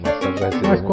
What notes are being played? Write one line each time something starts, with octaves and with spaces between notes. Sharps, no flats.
A3 D4 C#5 D5 F5
C4 C#4 A#4
D#5 F#5
D3 B3 C4 G#4
B3 F4 F#4 A4 A#4 C#5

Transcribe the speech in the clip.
Marcelo já recebeu. Mas muito...